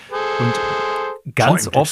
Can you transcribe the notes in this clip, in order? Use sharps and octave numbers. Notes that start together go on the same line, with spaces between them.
G#4 A4 C5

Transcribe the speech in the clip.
Und ganz Joint oft.